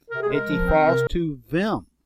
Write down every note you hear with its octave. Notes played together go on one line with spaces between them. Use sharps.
C3 A#4
G#4
G#3 A#4
F3
C4
C3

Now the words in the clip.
it defaults to Vim